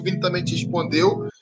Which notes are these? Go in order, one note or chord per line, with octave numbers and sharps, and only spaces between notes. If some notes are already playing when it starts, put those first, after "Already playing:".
Already playing: C#3 E3 A3
A#2 F3 G#3 B3
A#3
D4 E4
A#2 G3 A#3 E4 F#4
F#4 G#4